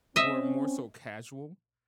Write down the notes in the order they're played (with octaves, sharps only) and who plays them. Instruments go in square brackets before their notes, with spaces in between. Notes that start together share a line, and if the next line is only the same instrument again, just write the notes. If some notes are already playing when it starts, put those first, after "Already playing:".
[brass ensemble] C4 C#4 [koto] D#5 E5